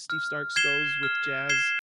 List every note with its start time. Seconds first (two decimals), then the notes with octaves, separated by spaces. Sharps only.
0.10 F6
0.56 G#6 C7 E7 G7
1.03 F6
1.49 G#6 C7 E7 G7